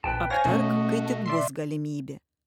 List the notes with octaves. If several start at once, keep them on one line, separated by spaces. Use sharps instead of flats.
A#1 B4 G5 A5
C5 C#5 F5 G#5 A#6
B2 A3 C#4 F#4 D#5 C#6
D5 E5 C6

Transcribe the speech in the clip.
aptark, kai tik bus galimybė.